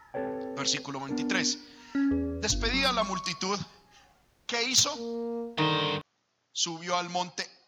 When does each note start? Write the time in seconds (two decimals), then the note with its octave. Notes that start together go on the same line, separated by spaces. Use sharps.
0.14 C4 G4 A4 B4 C#5 G5
1.09 B3 D4 A#4
1.95 C#4
2.11 E2
2.52 G1
2.74 F#3
3.01 C#6
4.96 A#3
5.58 G2 D3 D#3 C5